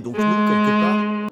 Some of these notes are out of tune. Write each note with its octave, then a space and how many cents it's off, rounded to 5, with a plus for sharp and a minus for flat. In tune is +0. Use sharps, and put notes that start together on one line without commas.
G#3 +20